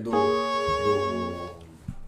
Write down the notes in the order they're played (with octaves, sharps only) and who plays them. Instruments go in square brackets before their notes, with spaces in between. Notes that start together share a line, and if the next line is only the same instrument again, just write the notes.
[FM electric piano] A#3 G#4 [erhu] C#5